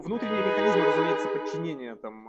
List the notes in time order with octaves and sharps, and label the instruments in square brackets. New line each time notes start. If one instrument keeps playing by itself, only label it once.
[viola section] D#4 G#4 B4